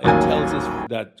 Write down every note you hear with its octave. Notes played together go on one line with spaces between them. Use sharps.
D#1 A1 D#2 F#3 A#3 G#5